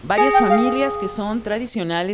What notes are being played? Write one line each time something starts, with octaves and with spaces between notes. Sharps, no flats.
G#4 G#5
G5
F5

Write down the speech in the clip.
Varias familias que son tradicionales